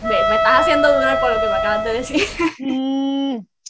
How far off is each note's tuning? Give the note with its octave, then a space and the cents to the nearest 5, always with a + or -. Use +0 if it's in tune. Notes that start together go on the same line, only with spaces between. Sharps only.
E5 -15